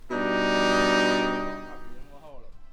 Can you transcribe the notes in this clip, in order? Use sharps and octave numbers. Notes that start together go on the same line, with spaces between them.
B2 G3 D4 D#4